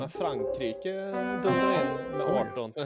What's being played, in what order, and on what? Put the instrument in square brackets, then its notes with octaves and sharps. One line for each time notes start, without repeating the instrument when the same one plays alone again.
[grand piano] G#4
G4
C5
C#5
[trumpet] B3 [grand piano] D5
[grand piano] F#5
[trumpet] C4 [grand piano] G5
[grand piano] D#5
C5
A#4
A4
B4
C5
[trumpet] G4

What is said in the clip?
Men Frankrike dundrar Jaha, in med oj. 18